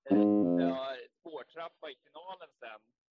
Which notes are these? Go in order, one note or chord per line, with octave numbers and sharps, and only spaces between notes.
G2
G#2
F2